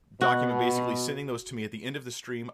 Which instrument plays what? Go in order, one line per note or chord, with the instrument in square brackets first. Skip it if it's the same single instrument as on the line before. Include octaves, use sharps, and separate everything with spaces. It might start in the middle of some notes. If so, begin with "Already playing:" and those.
[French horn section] B2 [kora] F#4